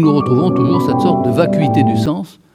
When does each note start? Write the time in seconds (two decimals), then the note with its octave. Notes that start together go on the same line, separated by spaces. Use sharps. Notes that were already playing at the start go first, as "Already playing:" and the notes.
0.03 G3 C#6
0.20 D6
0.26 B2
0.38 D6
0.50 C#4
0.56 C#6
0.73 B2 B5
0.91 G5
0.97 G3
1.08 E5
1.20 B2
1.44 G3 D5
1.61 G5
1.68 A2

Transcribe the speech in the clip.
nous retrouvons toujours cette sorte de vacuité du sens,